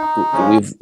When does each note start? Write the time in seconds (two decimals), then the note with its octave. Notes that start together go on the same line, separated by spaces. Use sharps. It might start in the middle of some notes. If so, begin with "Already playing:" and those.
Already playing: D#4
0.33 C#3 F3 G#3 C#4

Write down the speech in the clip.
we